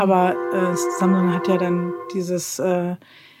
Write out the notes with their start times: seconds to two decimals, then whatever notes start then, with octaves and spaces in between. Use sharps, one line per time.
0.18 F4 G4 B4 C6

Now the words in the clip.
aber äh, Samsung hat ja dann dieses äh,